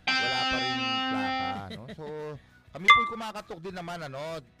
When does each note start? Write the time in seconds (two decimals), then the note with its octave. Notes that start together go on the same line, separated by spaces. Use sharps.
0.08 C4 G5
2.88 D6 C7